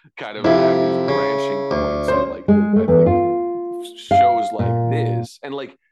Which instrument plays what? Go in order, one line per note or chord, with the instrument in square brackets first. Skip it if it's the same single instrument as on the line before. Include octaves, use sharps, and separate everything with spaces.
[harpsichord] F2 C3 [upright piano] E4
[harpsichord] C#3
D2
[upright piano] C#4 C5
[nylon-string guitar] G#3
A3
E2
F4
F5
A#2